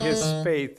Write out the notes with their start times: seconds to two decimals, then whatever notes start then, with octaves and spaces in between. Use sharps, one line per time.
0.01 A3
0.11 A3
0.21 D#3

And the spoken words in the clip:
his faith